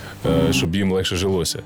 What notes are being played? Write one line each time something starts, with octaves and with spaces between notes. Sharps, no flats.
C2 C3 F#3 C#4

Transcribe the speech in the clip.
щоб їм легше жилося.